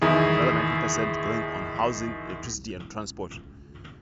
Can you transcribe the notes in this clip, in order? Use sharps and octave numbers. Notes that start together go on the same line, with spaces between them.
E2 D#3 E4 G#4